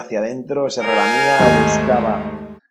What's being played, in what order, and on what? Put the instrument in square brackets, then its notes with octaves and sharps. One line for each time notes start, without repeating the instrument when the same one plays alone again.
[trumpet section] D#4 F5 G#5 [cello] A#4
[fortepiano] G#1 D#2 [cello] G#3 A3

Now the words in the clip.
hacia adentro, se relamía, buscaba